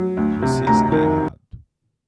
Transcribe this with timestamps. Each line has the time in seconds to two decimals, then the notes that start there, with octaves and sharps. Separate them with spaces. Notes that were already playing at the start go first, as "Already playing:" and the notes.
Already playing: F#3
0.17 D2
0.42 C3
0.67 D2 A#5
0.92 D#3